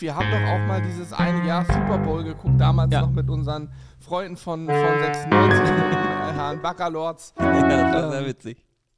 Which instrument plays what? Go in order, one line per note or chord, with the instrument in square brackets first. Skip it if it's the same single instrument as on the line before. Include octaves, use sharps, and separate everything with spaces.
[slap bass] G#2
F3
G1
[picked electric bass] C2 C3
[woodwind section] D3
[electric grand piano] G#2 [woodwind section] F#4
[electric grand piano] G1 G#6
[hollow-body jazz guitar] F2 C#4 [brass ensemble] E4 F#4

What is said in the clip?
Wir haben doch auch mal dieses eine Jahr Super Bowl geguckt, damals Ja. noch mit unseren Freunden von, von 96, hier mit dem äh, Herrn Baccalords. ja, das war sehr Ähm, witzig.